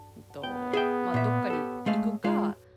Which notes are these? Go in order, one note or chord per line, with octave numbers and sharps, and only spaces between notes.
B3 G5
G#4 E5 G5
A#2 E5
G4 A4
G#3 A3 F5
G#3 F4 F5